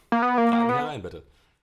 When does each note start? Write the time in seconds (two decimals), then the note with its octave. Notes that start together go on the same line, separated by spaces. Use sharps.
0.12 A#3
0.22 B3
0.38 A#3
0.53 A#3
0.69 B3